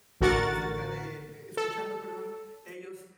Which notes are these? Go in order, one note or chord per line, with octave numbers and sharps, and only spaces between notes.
A1 D3 F#4 A#4 F#5 A6
A4